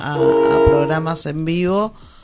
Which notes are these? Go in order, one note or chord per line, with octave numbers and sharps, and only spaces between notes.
C#3 E4 A#4